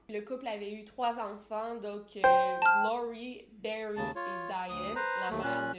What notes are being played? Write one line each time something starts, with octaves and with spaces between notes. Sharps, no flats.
C5 G5
A5 F6
D#2 C#3 A5
F4 C#5
D2 D#6
B4 C5 A#5
D#2 A3
A#2 C#4 F#6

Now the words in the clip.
Le couple avait eu trois enfants, donc euh, Laurie, Barry et Diane, la mère de